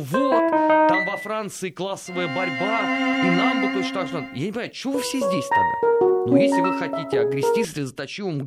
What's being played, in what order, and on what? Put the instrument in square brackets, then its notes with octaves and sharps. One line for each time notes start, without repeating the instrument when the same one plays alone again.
[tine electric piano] C5
E4
D#4
D#4
B6
[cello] C4 F5
[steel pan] B4
C#5
A#5
A#4
F#4
C#4
A#5
E6
E5
G#4
A#4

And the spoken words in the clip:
вот, там во Франции классовая борьба, и нам бы точно так же надо. Я не понимаю, что вы все здесь тогда? Но если вы хотите огрести слезоточивым